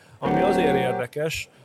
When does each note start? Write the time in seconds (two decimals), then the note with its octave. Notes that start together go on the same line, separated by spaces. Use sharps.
0.25 D1 F#3 G4 A#4 C5 F#5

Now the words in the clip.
ami azért érdekes,